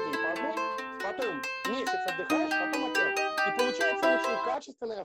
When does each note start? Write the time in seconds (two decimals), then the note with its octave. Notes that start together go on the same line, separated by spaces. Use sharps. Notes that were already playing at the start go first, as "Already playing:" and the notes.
Already playing: A4 C5
0.13 E4
0.36 A3
0.57 C5
0.78 C4
1.00 F#4
1.22 C4
1.43 C5
1.65 C4
1.87 F#4
2.08 C4
2.30 D#4 D#5
2.51 G4
2.73 B4
2.95 G4
3.17 D#5
3.38 G4
3.59 B4
3.81 G4
4.02 E4 G4
4.24 C5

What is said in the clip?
дней по одной, потом месяц отдыхаешь, потом опять. И получается очень качественное